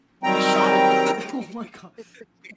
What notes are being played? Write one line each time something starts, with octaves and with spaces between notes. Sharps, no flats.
D#3 F#3 G3 C4 G5 A#5